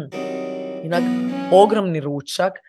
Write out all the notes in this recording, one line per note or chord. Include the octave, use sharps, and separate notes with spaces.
C2 D#3 F#3
B1 E3 B3 A#5
C#4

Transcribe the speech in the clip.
i onak, ogromni ručak,